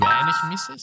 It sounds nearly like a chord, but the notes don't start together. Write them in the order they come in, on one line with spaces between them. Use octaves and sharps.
A#5 E6 G6 F6